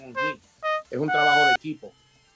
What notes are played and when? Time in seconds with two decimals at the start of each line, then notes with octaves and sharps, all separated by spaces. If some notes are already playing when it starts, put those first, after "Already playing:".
0.17 C5
0.63 D#5
1.10 F#5